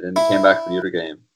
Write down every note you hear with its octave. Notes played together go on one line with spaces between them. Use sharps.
E4